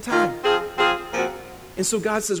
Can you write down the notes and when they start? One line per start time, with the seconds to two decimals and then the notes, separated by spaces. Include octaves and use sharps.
0.11 D#3 A#3 F4
0.44 F3 C4 F4 G#4
0.78 F3 C4 F4 G#4
1.12 A#2 F3 C4 F#4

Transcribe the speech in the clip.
time. And so God says,